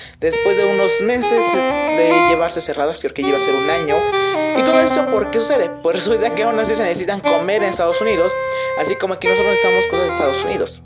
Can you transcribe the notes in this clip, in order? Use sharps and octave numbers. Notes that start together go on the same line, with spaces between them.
A#4
G#4
F4
C4
D4
D#4
F4
G4
G#4
G4
D#4
C4
C4
C4
C4
D4
D4
D4
F4
C5
A#4
G4
F4
G4
G#4